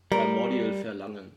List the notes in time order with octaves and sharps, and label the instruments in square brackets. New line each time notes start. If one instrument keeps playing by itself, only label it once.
[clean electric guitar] G3 [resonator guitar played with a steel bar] A#4